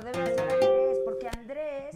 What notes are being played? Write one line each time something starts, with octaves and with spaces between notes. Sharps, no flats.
F3
A#3
D#3
F3
G4